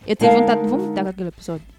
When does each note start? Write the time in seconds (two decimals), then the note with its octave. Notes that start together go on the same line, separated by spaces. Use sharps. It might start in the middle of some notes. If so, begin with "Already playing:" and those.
0.20 D3 G#3 D#4 A#4 F5 A5